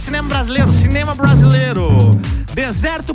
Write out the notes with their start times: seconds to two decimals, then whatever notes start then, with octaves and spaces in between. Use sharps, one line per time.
0.58 F#2 D#3 A#3
1.23 C#3 F3 A#3 C#4
1.89 G#2 F#3 C#4